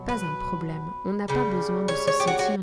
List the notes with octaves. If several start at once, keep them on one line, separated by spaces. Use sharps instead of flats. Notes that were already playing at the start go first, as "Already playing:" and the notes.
Already playing: B2 F#3
B4
C#3 G3
C#5
C#5
G4
F#4
F#4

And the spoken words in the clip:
pas un problème. On n'a pas besoin de se sentir